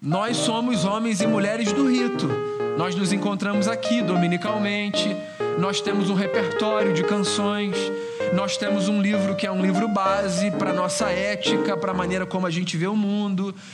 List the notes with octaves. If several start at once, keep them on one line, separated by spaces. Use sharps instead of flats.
F5
C3 D#3
D5
D#5
F2 D#5
C3 D#3 D5
F2 G#4
G4
C3 D#3
G#4
A#2 G#4
F3 G#3 D4
A#2 C5
D#5
F3 G#3 D4
F5
A#2 D#5
F3 G#3 D4 D#5
A#2 G#4
F3 G#3 D4 G4
C5
G#2 A#4
A#4
G#4
C5
G3 D4 A#4
G#4
G#2 G#4
G3 D4 A#4
G#2 C5
G3 D4 D5
G#2 D5
D#5
G3 D4
F5
D#2 D5
D#5
D3 G#3 C4 D#4
D5
D#2 C5
D3 G#3 C4 D#4 A#4
D#2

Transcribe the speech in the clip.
Nós somos homens e mulheres do rito. Nós nos encontramos aqui dominicalmente, nós temos um repertório de canções, nós temos um livro que é um livro base para a nossa ética, para a maneira como a gente vê o mundo.